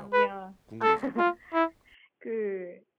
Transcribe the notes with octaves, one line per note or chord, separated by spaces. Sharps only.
B4
A4
F4
E4